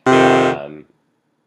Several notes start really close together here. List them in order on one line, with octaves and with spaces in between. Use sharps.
C3 F2 D#3